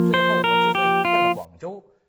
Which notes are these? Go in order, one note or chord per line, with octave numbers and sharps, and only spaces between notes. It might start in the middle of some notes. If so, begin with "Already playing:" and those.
Already playing: F3 A#3
C5
A#4
G4
F4